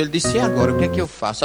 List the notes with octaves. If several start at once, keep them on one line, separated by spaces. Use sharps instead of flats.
B2 D#5
B2 C#5
F2 C5
F2